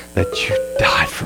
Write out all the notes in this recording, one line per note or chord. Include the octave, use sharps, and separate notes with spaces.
B4
A4
C5
C#5
C#6